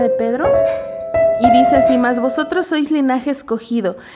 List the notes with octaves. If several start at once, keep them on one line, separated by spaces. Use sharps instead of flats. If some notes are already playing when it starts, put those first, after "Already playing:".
Already playing: C5
C#5
E5
E5
F5
E5